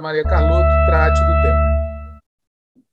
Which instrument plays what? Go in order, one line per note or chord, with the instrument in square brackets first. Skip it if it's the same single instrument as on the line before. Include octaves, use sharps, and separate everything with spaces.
[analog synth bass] D2 [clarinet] E5